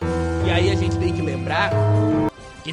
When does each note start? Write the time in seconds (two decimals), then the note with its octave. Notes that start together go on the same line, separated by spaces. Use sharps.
0.01 E2
0.40 G2
1.01 D#7
1.54 E5
1.71 G#2
1.90 A3
2.11 G1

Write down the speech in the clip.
E aí a gente tem que lembrar que